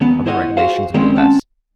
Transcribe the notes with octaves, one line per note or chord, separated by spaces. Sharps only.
D#2 B3
E4 C5 C#5 D#5 F5 F#5
F#4 G#4 C5 F5
D#3 G3 G#3 A#3 C4 C#4
C4 C#4 F#5 A5